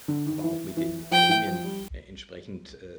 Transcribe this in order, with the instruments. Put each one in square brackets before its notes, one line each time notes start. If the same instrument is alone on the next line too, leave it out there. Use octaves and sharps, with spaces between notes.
[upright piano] D3
D#3
E3
E3
[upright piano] F3 [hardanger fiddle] G5
[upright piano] E3
F3
G3